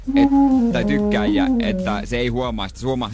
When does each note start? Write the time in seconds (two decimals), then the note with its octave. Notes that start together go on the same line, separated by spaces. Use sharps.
0.07 C4
0.12 C#4
0.30 C#4
0.48 C4
0.59 A#3
0.71 F3
0.83 G#3
1.27 D#4
1.36 C#4
1.45 C4
1.54 A#3
1.64 G#3
1.71 F#3
1.88 G#3